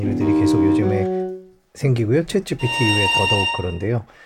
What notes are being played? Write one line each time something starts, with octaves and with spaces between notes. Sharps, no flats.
E1
D#2
F#3
A#5 F7